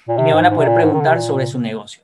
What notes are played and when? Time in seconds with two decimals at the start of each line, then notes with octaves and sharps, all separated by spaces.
0.09 A#2
0.18 C3
0.34 G#2
0.50 G#2
0.58 C3
0.67 A#2
0.83 G#2
0.93 D#3
1.00 D3
1.08 C3
1.15 A#2